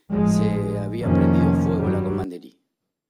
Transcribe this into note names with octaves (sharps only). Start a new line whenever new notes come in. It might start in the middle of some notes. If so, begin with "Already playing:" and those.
G#1 A2 F3 G#3
F1 C3 D#3 F3 A#3 C#4
G2 F#3 G3